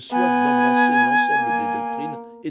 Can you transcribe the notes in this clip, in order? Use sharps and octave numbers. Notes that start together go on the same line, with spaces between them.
B3 G#5
A#3